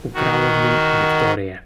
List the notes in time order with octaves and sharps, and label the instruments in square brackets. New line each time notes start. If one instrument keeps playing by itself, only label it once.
[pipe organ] D#3 F#4